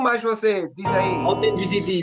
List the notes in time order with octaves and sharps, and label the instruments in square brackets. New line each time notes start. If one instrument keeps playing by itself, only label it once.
[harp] D#1 [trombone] G3 [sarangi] B3 [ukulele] A#4 F5 A#5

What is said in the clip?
mais você diz aí. Olha o de, de, de,